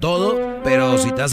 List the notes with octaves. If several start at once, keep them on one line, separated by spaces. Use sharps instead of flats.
B3
C4